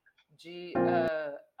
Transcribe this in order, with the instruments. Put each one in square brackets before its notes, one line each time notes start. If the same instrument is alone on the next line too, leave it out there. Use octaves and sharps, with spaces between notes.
[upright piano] A#2 F3 C4 F4